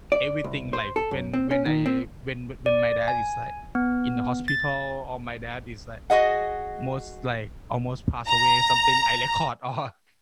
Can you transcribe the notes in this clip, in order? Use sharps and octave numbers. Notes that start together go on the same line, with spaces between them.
D5
C2
C5
A4
F#2
C4
C#4
D#3
C4
D5
G#5
B3
A6
F#4 G#4 D#5 F#5
A#5